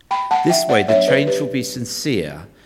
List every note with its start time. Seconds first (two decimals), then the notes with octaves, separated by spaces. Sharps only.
0.11 G5 B5
0.31 F#5 A5
0.49 E5 G5
0.69 D5 F#5
0.88 F#3 B3 D4 C#5 E5
1.08 B4 D5
1.27 G4 B4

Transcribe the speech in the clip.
This way, the change will be sincere,